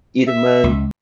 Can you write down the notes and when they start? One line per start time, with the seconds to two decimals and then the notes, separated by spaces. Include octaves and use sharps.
0.27 E5
0.64 C#2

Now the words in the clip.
irmã,